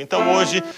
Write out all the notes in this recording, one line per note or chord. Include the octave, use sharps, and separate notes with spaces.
A3 C4 E4 A4 E5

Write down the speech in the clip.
Então hoje